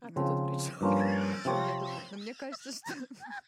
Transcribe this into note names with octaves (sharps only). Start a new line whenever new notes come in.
C#3 F3 C4
G2 F3 A#3 C#4 F4
C3 F3 C4 G4 C#5